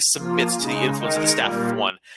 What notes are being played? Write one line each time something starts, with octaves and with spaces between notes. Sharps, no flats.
F3 A#3 F4
C#3 G#3 D#4
D#3 G#3 D#4 A#4
A#2 G3 A#3